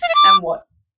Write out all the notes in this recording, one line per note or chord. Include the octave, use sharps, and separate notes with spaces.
F5
E5
D6